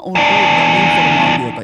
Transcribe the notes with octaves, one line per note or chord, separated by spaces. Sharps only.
E2 D4